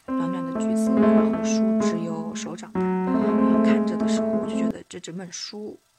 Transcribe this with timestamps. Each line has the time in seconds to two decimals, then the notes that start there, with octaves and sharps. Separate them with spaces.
0.08 C4
0.55 A3
0.87 C4
0.97 G#3
1.02 A3
1.18 A3
1.33 A3
1.80 G#3
2.75 F#3
3.07 C4
3.14 A3
3.21 G#3
3.28 A3
3.38 C4
3.54 A3
3.69 G#3
4.00 A3
4.17 A3
4.33 G#3
4.43 A3
4.53 C4